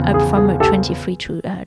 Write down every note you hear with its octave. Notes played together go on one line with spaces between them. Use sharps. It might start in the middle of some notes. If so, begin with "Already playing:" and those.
Already playing: E2 C#3 F3
G#4
G#4
G4 A4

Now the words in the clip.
up from uh, 23 to uh,